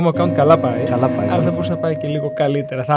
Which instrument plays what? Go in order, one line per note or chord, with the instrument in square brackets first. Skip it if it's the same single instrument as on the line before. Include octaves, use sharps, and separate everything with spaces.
[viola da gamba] E2 B2 C4 [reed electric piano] G#2 C#4 C5 [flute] D#5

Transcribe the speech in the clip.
μου account καλά πάει. Καλά πάει. Αλλά καλά θα μπορούσε να πάει και λίγο καλύτερα. Θα